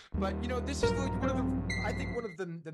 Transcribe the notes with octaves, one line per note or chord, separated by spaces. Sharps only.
D#2 G3
A#1 G2 F#3 A#4
C4
B6 C7